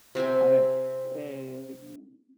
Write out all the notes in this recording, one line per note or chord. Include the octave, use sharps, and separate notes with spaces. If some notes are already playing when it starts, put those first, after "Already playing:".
C3 C4 E5 G#5